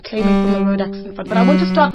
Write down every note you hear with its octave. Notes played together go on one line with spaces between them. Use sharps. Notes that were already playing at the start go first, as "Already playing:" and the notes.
G3
F#3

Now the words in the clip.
claiming from the Road Accident Fund, but I want to start